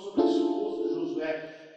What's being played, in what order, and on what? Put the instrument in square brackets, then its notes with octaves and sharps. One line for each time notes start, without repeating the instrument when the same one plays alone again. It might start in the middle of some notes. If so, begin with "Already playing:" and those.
[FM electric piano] C#4 D4 E4 F4 G#4 A4